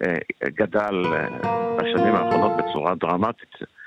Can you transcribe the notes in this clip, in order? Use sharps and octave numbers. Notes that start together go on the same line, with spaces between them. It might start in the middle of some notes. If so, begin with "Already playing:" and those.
B4
A#3
F4
A4